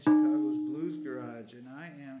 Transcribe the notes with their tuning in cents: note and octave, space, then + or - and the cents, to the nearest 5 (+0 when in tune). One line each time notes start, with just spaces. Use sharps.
D#4 -35